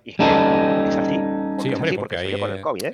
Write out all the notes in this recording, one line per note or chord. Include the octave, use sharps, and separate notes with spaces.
G3 C#4 D#4 A4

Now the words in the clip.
Y es que es así. Porque Sí, hombre, así, porque porque con el COVID, ¿eh?